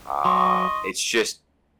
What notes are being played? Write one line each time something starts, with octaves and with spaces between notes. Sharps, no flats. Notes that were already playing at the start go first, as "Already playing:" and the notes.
F#3 D#5 C6 C#6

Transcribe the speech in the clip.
Uh, it's just